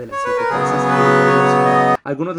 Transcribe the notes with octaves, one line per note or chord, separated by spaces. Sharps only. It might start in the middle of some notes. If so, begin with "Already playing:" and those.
C#5
B4
A#4
C#3 F#3 B3 G#4
B4
C#5
D#5